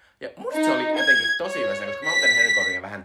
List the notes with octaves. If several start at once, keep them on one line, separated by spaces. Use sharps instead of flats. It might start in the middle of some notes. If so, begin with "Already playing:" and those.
D#4
G#6
C#5
B6